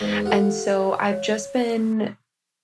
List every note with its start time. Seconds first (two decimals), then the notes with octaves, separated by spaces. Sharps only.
0.01 E2 G#2
0.26 F4 G4 A4 F#5
1.11 C#5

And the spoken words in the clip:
And so I've just been